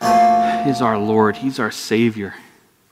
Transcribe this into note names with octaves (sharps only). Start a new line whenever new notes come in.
D2 F3 A3 A#3 F4 B4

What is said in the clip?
is our Lord, He's our Savior.